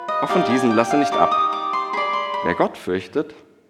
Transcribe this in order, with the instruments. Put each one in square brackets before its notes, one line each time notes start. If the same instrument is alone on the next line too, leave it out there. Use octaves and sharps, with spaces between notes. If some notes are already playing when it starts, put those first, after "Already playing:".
Already playing: [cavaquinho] F4 B4
D#5
D#4 G4 D5 F5
G#5
G5
F5
D#4 G4 D5 D6
D#6
D6
C6
G#4 D5 B5
C6
B5